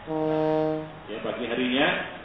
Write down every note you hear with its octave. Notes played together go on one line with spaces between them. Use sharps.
D#3